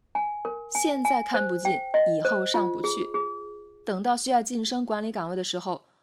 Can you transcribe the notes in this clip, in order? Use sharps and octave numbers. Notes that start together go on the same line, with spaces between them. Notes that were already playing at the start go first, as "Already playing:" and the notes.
G#5
A#4
G#5
G#5
C5
G5
D#5
C5
F4
G#4
G#4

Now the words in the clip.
现在看不进，以后上不去。等到需要晋升管理岗位的时候，